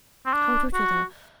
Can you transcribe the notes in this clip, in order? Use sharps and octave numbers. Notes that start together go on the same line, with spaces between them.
C4
D4
F#4